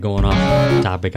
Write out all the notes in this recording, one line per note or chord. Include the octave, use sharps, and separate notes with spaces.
A1 D#4
D3 F#3 G#3 C#4
C3 F3 D5
F4